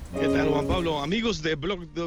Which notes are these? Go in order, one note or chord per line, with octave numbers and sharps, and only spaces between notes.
F2 F3 C#4 G#4 D#5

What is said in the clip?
¿Qué tal, Juan Pablo? Amigos de Blog